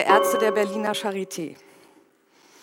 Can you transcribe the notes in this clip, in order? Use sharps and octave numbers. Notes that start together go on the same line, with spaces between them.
G4 C#5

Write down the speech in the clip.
Ärzte der Berliner Charité.